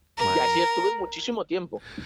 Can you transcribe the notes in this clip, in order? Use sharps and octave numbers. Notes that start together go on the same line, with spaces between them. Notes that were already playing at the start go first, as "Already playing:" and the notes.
A#4